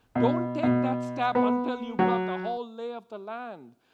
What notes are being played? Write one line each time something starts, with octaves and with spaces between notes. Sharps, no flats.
B2
B2
B3
F#3